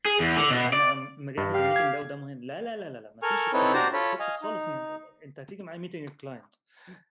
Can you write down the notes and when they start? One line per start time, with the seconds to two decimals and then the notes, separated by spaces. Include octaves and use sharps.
0.05 G#4
0.20 E2
0.37 D3
0.51 B2
0.73 D5
1.38 G2
1.53 G4 F5
1.76 G#6
3.22 A4 A#4 G#5 C#6 F6
3.53 C4 D#4 E4 A4 B4 C#5
3.73 D4 F#4 G4 C5 D5 A#5
3.93 F4 A4 C#5 B5
4.19 D#5 F5 G#5
4.42 D#4